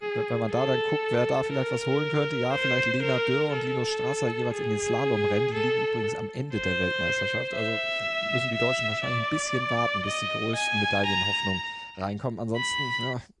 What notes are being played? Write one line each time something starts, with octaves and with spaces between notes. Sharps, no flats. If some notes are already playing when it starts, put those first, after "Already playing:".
Already playing: G#4
A4
A#4
C5
A#4
A4
G#4
A4
C5
E5
E5
D5
D#5
G#5
A#5
B5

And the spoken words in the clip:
wenn man da dann guckt, wer da vielleicht was holen könnte, ja, vielleicht Lena Dürr und Linus Strasser jeweils in den Slalomrennen, die liegen übrigens am Ende der Weltmeisterschaft. Also müssen die Deutschen wahrscheinlich ein bisschen warten, bis die größten Medaillenhoffnungen reinkommen. Ansonsten, ja,